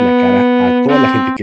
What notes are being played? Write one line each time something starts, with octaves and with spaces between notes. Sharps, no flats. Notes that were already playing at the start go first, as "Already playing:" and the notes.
Already playing: B3
C4